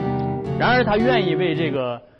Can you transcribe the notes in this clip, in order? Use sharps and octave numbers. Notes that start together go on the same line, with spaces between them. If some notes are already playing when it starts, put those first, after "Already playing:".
Already playing: E2 C3 D#3 G3 B3 G4
F2 C#3 F#3 A3
D2 D3 F#3 F#4
C3 E3 G3 B3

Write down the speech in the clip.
然而他愿意为这个